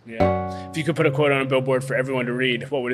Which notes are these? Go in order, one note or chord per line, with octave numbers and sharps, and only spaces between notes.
F#2 C#4 F4 D5 F#5
C#3 C5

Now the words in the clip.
Yeah. If you could put a quote on a billboard for everyone to read, what would